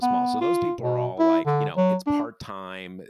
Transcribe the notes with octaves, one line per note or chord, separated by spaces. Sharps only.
B3
F4
B2
E4
D3
F#3
D4